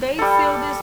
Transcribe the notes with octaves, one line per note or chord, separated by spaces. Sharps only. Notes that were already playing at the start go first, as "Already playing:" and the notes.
G3 A4